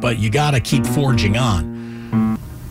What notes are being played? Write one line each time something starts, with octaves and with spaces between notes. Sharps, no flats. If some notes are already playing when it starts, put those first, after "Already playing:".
Already playing: A2
A#2
B2
A#2
A2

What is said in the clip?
but you got to keep forging on.